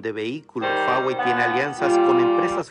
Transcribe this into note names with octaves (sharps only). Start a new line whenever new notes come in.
D#3 G3 C5
D#2 B3 F#5
A#2 G3 F4